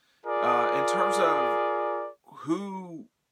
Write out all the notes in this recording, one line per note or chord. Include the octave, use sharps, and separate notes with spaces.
F4 G#4 A#4 D5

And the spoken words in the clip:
Uh, in terms of who